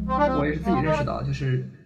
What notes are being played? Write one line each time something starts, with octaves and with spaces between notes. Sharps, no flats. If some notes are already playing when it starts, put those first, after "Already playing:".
Already playing: C2 F3 G#3
C4
D4
C4
A#3
C4
D#4
D4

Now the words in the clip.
我也是自己认识到，就是